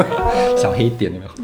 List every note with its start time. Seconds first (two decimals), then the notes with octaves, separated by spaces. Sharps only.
0.11 A#4
0.18 F#4
0.25 A#3
0.32 B3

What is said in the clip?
小黑点有没有？